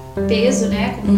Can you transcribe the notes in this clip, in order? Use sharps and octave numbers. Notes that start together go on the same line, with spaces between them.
G3